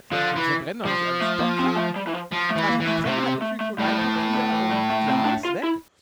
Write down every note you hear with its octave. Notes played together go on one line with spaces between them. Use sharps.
D3 F3
E3
F3 G3
A3
A#3
C4
A3
G3
E3
F3
F3
A3
E3
A#3
E3
A3
C3 A3
C4
A3
A3
A2 G3
G3
F3
E3
D3
E3
G3
A3
C4
D4
F4
E4